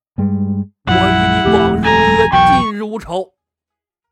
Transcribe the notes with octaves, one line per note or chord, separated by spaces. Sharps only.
G2 G3 G#3
A#1 F#2 F3 E4 F#5
D#1 F2 A3 G4
A4 G#5 A#5
B1 E2 F#3 G5 C#6